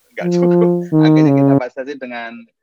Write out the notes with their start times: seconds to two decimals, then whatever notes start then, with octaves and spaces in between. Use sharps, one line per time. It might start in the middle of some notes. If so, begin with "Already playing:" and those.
0.23 F3
0.93 D#3
1.27 C#3